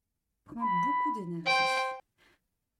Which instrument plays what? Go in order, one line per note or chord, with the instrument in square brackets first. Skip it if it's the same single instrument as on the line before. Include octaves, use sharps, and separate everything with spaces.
[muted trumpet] B5
[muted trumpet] C5 [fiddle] G5